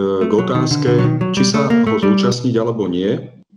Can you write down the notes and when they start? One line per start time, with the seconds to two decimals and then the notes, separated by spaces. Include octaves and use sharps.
0.21 A3
0.38 F#3
0.55 D#3
0.71 D3
0.87 D3
0.98 F#3
1.04 D#3
1.21 F#3
1.37 G3
1.54 A3
1.70 A#3
1.87 A3
2.03 G3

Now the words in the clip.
k otázke, či sa ho zúčastniť alebo nie,